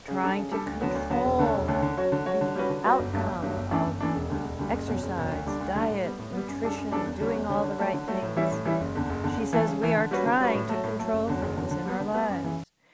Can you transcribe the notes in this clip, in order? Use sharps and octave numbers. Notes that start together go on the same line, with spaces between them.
C#3
G3 D4 A4
C#3
G3 D4 A4
D2
D3 F#3 B3
D2
D3 F#3 B3
E1
D2 D3 A3 C#4
E1
D2 D3 A3 C#4
D3
F#3 C#4 F#4 C#5
D3
F#3 C#4 F#4 C#5
D3
G3 C#4 F#4 B4
D3
G3 C#4 F#4 B4
G1
G2 F#3 A3
G1
G2 F#3 A3
G1
F#2 E3 A3 D4
G1
F#2 E3 A3 D4
E1
D2 D3 G3
E1
D2 D3 G3
F#1
E2 B2 F#3
F#1
E2 B2 F#3
D2
D3 G3 D4
D2
D3 G3 D4
A2
G3 B3
A2
G3 B3
F#2
C#3 G3 D4 A4
F#2
C#3 G3 D4 A4
E2
D3 G3 C#4
E2
D3 G3 C#4
D3
F#3 A3
D3
F#3 A3
A2
E3 G3 C#4 E4
A2
E3 G3 C#4 E4
F#1
E2 D3
F#1
E2 D3
C#3
E3 A3
C#3
E3 A3
D3
G3 C#4 F#4 B4
D3
G3 C#4 F#4 B4
A2
F#3 A3
A2
F#3 A3
F#1
E2 D3 F#3
F#1
E2 D3 F#3
D3
G3 B3
D3
G3 B3
F#2
C#3 E3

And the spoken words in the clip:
trying to control the outcome of exercise, diet, nutrition, doing all the right things. She says we are trying to control things in our lives.